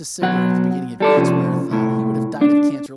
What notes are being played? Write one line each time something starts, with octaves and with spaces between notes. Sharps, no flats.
B1 F#3 F#5
G3 A4 D5
C3 F3 C#4
A2 C3
D4